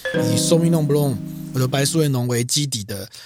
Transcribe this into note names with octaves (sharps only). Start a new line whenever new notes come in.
C5
D#3 F#3 C4 D#4 B4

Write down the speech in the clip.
以 Sauvignon Blanc 或者白苏维浓为基底的